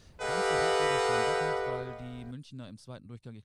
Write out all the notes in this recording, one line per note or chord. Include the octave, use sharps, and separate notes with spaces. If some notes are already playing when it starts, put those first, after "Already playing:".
G4 A4 B4 D#5 F5 F#5